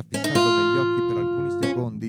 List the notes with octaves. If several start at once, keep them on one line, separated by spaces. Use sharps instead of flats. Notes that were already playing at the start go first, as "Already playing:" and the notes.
C#4
D#4
F4
C#4